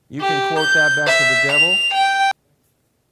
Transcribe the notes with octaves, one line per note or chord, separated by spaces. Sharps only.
G4
G6
E5
F7
G5